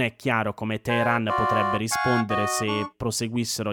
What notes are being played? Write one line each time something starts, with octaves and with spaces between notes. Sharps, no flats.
C5 G#5
F4 F#4 D5
F5 F#5 G#5 C#6
F#4 D#5
D4 C#6